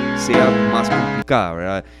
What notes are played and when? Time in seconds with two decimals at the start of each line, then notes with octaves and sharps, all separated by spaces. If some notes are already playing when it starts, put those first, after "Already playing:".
Already playing: B2 G#3 C#4
0.33 A#2 G#3 B3 E4
0.90 C#3 G#3 D#4